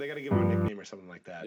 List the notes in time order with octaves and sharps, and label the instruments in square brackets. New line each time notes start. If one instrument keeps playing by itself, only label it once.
[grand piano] G2 F3